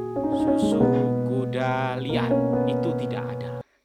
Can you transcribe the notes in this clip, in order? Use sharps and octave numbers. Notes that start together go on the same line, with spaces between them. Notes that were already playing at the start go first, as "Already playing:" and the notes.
Already playing: A#2 F#4 G#4
C#4
D#4
C#4
D#4
C#4
G#3
A#3
B2 B3
B2 A#3
C#4
B3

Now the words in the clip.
Susu kuda liar itu tidak ada.